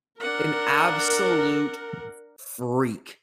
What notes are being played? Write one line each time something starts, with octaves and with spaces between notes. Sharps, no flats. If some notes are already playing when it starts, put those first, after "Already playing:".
D4 A#4 F#5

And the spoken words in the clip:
An absolute freak.